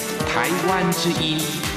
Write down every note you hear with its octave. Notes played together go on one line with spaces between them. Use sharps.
D#3
E3
C#4
G4
G3
E3
B2